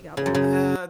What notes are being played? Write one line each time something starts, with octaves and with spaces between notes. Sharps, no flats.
C#3
F#2
C#3